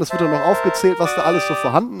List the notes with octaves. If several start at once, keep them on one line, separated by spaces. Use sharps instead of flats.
C5 E5 A5
A#4
F#4 D5 D6 D#6
G4